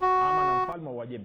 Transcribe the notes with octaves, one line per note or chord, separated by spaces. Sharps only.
F#4